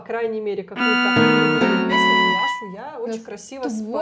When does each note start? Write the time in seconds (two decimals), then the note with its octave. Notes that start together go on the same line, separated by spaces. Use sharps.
0.77 B3 F6
1.16 D#3 A3
1.61 F#3 A3 C4
1.91 B5